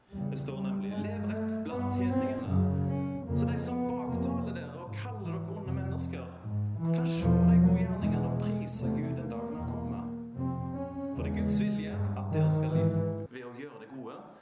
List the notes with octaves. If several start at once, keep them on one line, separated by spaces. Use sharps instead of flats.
E2 C#3 G3
G3
G2 G#3
A3
G2 B3
C4
F#2 C#3
C#4
F2 C#3 A#3
B3
F2 C3 A#3
G#2
E3
F2 C3
G#2
E3
E2 B2 F3
F#3
E2 B2 G#3
G#3
E2 C3 A3
A#3
E2 B2
F2 C3 C4
C#4
E2 C#3 G#3
G2
D#3
G#2 E3